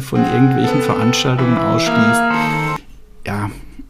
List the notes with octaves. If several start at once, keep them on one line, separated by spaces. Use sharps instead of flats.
C4 G#4 F#5
B3 C4 A4
E3 E4
A#3 G#4 F5 A#5
D#3 A4 C5